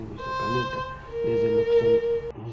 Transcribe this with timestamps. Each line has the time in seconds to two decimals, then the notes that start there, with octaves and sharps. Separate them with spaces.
0.21 C5
1.11 A#4